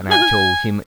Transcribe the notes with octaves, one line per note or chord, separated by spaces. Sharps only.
G#5